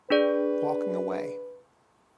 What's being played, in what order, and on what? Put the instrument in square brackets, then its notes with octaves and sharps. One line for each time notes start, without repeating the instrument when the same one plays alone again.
[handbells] D4 G#4 D5 [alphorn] B4